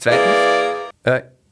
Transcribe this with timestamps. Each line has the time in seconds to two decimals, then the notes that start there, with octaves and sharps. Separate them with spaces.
0.11 E3 A#3 G#4 D5